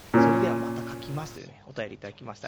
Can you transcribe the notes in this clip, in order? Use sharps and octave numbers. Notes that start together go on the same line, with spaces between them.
A#2 C#4